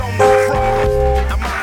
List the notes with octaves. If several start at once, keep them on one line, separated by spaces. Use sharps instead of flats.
G#4 C5 G5